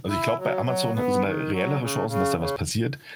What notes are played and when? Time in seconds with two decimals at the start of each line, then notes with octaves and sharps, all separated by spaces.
0.09 E4
0.38 F#3
0.65 F#3
0.95 B3
1.24 D#3
1.51 F#3
1.80 C#3
2.09 C#3
2.38 C#3